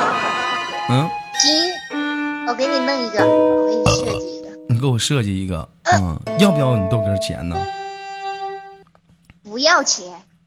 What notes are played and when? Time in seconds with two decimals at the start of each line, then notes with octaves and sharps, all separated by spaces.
0.11 F4 B5 D#6
0.72 G#5
1.34 G5 A#6
1.90 D4
2.63 E4
3.19 D#4 B4
6.27 A3
7.55 G4